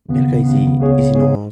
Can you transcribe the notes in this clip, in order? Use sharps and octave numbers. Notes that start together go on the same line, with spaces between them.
D#2 C#3 B3
D#2 C#3 B3
C#2 C#3 B3 G#4 C#5
C#3 B3 G#4 C#5